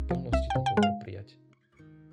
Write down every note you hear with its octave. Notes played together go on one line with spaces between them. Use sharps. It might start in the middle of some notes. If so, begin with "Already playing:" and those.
Already playing: C2
F3
C2 E5
G5
C3
G5
G#3
F5